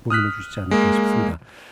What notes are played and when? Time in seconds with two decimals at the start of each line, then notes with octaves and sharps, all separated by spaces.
0.10 D#6 F6 F#6 B6
0.71 G#3 A#3